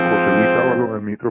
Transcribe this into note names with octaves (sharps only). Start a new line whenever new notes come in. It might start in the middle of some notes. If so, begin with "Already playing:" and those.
Already playing: G#2 F3 C4